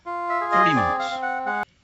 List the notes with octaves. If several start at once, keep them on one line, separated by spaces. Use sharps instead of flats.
F4
E5
G#4
D#5
C4 D5
F5
C4
F#5
G#3 F#5